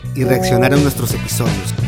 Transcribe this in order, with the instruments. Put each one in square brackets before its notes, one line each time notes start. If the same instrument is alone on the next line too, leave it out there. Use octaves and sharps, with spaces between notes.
[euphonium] F#3